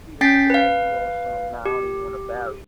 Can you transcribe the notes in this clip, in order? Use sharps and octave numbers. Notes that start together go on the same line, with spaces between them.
C#4 G5 G6 A6 B6 C7
B4 F5
G4